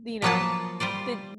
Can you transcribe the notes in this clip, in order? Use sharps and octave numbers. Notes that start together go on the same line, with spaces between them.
F3 F#3 A#3 B3 F4 A5
G3 F4 C5 D5